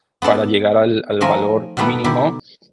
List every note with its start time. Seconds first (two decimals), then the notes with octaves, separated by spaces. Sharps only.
0.22 B3 D4 A4 D5
1.21 D#3 F3 A3 A#4 G#5
1.77 B2 D#3 G3 A3 B3
2.04 D3 D#3 E4 G4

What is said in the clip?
para llegar al, valor mínimo